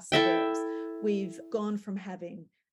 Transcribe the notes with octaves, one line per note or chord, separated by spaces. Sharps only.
E4 A4 E5 G5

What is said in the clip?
suburbs. We've gone from having